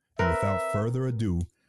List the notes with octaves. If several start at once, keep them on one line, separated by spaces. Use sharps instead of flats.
C4 A#4 B4 E5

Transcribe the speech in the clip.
And without further ado,